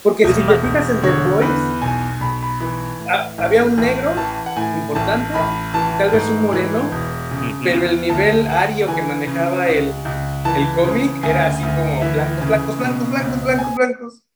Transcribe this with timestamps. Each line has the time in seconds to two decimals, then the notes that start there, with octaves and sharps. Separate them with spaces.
0.24 E1
0.64 E1
1.03 D3 C#5
1.42 E2 B4
1.81 B1 G#5
2.21 B1 B5
2.43 B5
2.60 E3 B5
3.00 A2
3.38 A1
3.78 A1
4.17 E3 A5
4.46 F#5
4.56 A2 G#5
4.95 A1 A5
5.34 A1 B5
5.74 E3 A5
6.13 G#2
6.53 E3
6.92 E1
7.31 C#3
7.70 E2
8.09 D2 A5
8.48 D2 F#5
8.88 E3 G#5
9.27 C#3
9.66 C#2
10.05 C#2
10.45 E3 A5
10.84 C#3
11.23 D2 G#5
11.63 D2
12.01 E3 E5
12.41 C#3
12.81 B2
13.20 C#2
13.58 G#5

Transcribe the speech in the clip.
Porque si te fijas en The Voice, había un negro importante y tal vez un moreno, pero el nivel ario que manejaba el, el cómic era así como blancos, blancos, blancos, blancos, blancos, blancos.